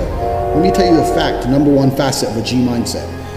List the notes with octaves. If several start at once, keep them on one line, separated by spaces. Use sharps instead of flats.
F#4 A#4 D5 F5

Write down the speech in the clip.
Let me tell you a fact, number one facet of a G mindset.